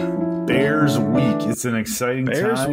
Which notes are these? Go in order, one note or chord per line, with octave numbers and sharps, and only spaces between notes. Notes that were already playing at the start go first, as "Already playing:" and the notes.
Already playing: F3 C#4 E4
F3 C#4 E4
D3 A3 C#4
D3 A3 C#4
E3 A3 D4